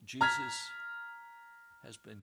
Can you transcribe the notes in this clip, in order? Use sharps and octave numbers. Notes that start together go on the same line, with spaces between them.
A#5 F6 G#6 B6